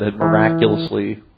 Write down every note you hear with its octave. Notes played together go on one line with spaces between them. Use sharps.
E3